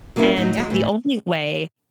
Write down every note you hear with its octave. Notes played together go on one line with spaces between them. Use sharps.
F#3 A#3 B3 C#4 E4
A2 F#3 D#4
F#3 G#3
A2 E3